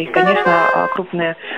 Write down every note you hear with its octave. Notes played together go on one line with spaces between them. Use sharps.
F#4
D5
G#4
C5